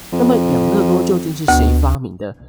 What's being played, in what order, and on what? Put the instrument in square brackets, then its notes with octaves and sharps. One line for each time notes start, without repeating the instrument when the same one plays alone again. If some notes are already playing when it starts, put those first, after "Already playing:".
[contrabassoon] F2
[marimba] D2 [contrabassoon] B2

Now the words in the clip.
那么养乐多究竟是谁发明的？